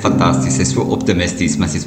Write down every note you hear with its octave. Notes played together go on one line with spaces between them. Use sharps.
D2 C3 G3 D4
A2 F#3 C4
D2 D3 A3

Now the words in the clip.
fantasties, sy's so optimisties, maar sy's